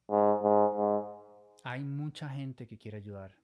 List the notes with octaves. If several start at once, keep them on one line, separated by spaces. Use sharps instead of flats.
G#2
G#2
G#2